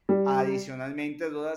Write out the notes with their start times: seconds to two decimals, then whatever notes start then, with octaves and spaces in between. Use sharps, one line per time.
0.09 G3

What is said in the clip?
Adicionalmente, el dólar